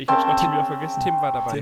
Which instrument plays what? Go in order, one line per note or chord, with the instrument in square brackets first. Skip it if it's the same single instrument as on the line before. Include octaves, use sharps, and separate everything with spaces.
[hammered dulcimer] C#3 C4 G5 A5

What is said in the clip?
Ich habe es gerade schon wieder vergessen. Tim war dabei.